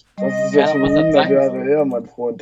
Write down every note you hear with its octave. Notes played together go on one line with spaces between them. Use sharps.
G3 D#5